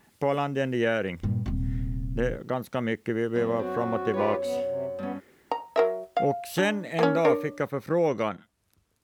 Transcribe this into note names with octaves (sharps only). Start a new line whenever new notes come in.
G2 A#2
D#1 C3
F#2 B3
C4 F#4
F4 G4 B4 C#5
B3 F#5
C3
G2 B3 C#4
A#5
F#3 A#4 E5
F5
D4
A#3 C#4
D4 A#4 C#5